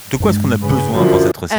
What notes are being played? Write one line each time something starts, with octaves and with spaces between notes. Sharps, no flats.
G2 G#3
C#3 G#4 B4
F#2 D3 F3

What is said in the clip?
De quoi est-ce qu'on a besoin pour cette recette?